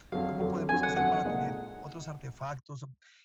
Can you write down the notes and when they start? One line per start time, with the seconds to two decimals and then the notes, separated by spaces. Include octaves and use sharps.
0.12 F2 D3 F#3 F5
0.41 F2 D3 F#3
0.68 F2 D3 F#3 G#5
0.83 F#5
0.96 F2 D3 F#3 F#5
1.25 A#2 G#3 D#4 G#4